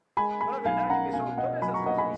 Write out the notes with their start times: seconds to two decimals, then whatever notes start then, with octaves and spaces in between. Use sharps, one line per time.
0.17 G#3 G#5 B5
0.41 G#3 G#5 B5
0.65 B1 F5 G#5
0.89 C#4 F#5 A#5
1.13 B2 F5 G#5
1.37 B2 D#5 F#5
1.62 F#3 G#5 B5
1.74 A#5 C#6
1.86 A#3 D#5 F#5
1.98 G#5 B5